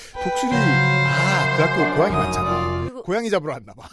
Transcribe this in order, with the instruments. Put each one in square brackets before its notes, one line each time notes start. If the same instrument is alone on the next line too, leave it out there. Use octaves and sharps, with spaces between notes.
[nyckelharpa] B4 G5
[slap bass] C#3 F3 [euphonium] F#3 [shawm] C5 [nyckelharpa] F5 B5
[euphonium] F#2
[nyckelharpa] D4
[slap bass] F1 [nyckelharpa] D#4 D#6
[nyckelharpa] F4 D5